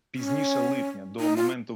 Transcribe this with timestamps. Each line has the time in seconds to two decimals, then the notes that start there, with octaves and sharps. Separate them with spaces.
0.17 C#4
1.20 D#4
1.36 F4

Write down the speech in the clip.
пізніше липня до моменту